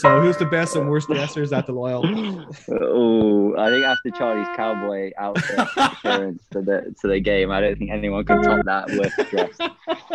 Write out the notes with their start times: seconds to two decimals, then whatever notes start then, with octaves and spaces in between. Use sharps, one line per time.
0.04 D5 B5 C6 E6 F6 A#6
3.66 F#6
4.11 F4
4.57 F4
7.06 G#1
8.29 G#3 F4 F5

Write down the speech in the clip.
So who's the best and worst dressers at the Loyal? Oh, I think after Charlie's cowboy outfit appearance to the to the game, I don't think anyone could top that worst dressed.